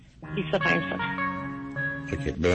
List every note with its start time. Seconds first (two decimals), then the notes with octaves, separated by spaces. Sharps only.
0.22 D#2 D#3
0.60 F#2 C#3 C#5
0.99 F#2 C#3 A#4
1.18 C#5
1.37 C#2 C#3
1.76 D#2 C#3 C#5
2.18 C#3